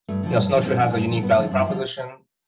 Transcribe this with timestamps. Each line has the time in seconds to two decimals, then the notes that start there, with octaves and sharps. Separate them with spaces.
0.08 G2 A3
0.23 D3 F3
0.37 G2
0.52 D3 F3
0.65 G2 C4
0.79 D3 F3
0.94 G2
1.08 D3 F3
1.23 G2 B3
1.37 D3 F3
1.51 G2 D4
1.60 E4
1.66 D3 F3 F4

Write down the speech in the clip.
You know, Snowshoe has a unique value proposition,